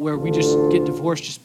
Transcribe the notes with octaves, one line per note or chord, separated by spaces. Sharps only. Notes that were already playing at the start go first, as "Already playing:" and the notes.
A1 D2 D3 F4 A4